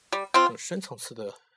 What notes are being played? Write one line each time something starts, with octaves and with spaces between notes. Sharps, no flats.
G3
C4 F4